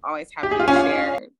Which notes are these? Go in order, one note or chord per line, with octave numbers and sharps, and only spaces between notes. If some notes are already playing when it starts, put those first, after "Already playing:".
G4
G#4
F4
C#4
F5